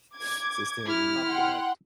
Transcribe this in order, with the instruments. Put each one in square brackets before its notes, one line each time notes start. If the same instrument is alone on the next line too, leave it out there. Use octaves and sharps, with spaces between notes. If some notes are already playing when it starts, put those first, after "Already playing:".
[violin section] D6 G#6
[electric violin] E4 F6
[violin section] F#5 G5 C6